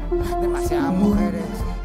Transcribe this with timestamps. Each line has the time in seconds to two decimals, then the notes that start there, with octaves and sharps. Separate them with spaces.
0.11 F4
0.31 F4
0.71 F4
0.80 C#4
0.89 F#3
1.00 G#3